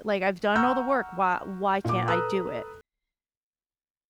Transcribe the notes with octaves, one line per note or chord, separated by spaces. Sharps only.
F#5 A#5 C#6 E6 F6 G6
A#2 D6
A4 B4 A#5 D#6 E6 F#6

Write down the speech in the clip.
Like I've done all the work. Why why can't I do it?